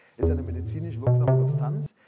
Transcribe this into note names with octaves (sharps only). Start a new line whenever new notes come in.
E2
F2
A2
B2
C3
D3